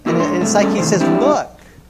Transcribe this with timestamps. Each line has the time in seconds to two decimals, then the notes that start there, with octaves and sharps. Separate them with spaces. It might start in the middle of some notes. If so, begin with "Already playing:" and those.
0.06 A#3 E4 F#4 A4 A#4
0.20 G#2 D4 C#5 C6
0.41 G2 C3 G#3 A3
0.63 G3 A3 C#4 G#4 A4
0.78 C3 D#3 E3 A3 C5
1.00 G3 G#3 C4 D4 E4 G4